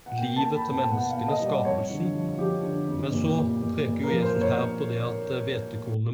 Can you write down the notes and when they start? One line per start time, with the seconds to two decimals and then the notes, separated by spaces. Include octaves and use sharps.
0.06 F#5
0.18 A#3 G5
0.36 A5
0.42 A#3
0.54 B5
0.67 B2
0.73 G5
0.91 B2 F#5
1.10 F5
1.16 A#3
1.28 D#5
1.40 G3
1.46 D5
1.65 F2 C#5
1.90 D3
2.14 F3
2.38 F3 G4
2.63 D3
2.88 F2
3.12 A#2
3.36 A#2
3.62 A#2
3.86 A#2
4.04 A#4
4.09 F3
4.22 C5
4.35 A#2
4.41 C#5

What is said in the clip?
livet til menneskene, skapelsen. Men så preker jo Jesus her på det at hvetekornet